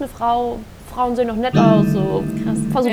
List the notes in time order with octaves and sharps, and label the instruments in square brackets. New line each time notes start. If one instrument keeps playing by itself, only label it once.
[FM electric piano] D3 D#3 G3 A3 D#4 E4